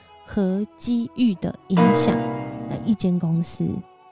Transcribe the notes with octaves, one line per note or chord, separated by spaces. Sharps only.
C2 A#2 A#3 D#4 B4 B5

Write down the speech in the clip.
和机遇的影响的一间公司，